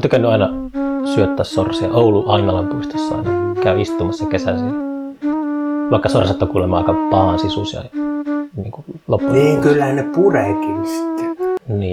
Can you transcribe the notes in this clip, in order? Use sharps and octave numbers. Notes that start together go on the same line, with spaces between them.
C4
C#4
C4
C#4
D#4
E4
F#4
F4
E4
D#4
D4
D#4
F4
F#4
E4
D#4
D4
C4
B3
D4
C#4
D4
D#4
D4
C#4
D4
D#4
D4
D4
C#4
C#4
D4
C#4
D#4
E4
F#4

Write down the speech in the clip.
tykännyt aina syöttää sorsia. Oulu Ainalan puistossa aina mm-hmm. käy istumassa kesäisiä. Vaikka sorsat on kuulemma aika pahan sisusia niin kuin loppujen Niin, lopuksi. kyllä ne pureekin sitten. Niin,